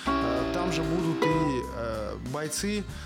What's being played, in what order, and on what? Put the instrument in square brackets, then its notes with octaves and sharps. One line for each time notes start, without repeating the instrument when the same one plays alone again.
[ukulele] C#4 [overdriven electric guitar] E4 G4
[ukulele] B4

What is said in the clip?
э, там же будут и э, бойцы,